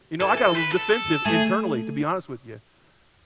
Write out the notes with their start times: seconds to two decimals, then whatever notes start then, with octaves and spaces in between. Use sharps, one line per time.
0.20 E3 A4
0.38 A4
0.55 B4
0.72 A4
1.25 A3 G#4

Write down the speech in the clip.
You know, I got a little defensive internally, to be honest with you.